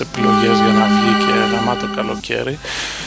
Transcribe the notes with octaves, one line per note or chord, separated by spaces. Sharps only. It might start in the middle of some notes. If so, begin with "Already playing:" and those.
G#3 G4 F#6